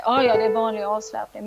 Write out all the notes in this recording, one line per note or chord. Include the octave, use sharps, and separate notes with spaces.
B4
F#5
A4